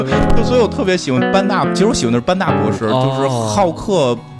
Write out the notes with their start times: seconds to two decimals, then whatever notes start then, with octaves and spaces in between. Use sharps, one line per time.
0.11 E2 G#3 C#4 C5 F#5 G#5
1.17 F#3 B3
1.64 F3 A3
2.47 G2 C#3 G3 G4 A4 G#5